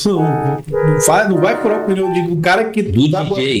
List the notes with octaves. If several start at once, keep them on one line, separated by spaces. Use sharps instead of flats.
D#4 A4 F#5 G#5
G#4 A#4 B4
D#4 F4 F#4 D5
G5 A5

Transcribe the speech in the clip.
Não, não, faz, não vai furar o pneu do cara que Do tá DJ.